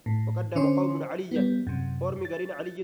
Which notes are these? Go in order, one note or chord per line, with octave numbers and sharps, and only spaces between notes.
A2
D3 C#4 C5 C6
G3 B3
F#2 C3
A6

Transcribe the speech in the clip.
وقدم قوم عليا أرمي قرين علي